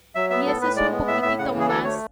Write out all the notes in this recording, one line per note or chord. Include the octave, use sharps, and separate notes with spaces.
F#3 E5
B3 E5
A2 A4
A2 B4
G#3 D5
B3
A2 E5
A2 E5
C#3 F#5
E3
G#4
D2 A4
A3 C#5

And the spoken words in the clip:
y ese es un poquitito más